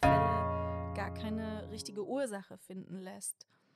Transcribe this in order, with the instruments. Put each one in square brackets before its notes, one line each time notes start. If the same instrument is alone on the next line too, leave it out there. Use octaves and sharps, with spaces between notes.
[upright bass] F2 A#2 [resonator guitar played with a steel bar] C#3 [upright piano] D#5 F5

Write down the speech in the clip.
Fälle gar keine richtige Ursache finden lässt.